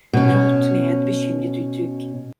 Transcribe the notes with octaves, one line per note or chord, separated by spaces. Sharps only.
B2 C#4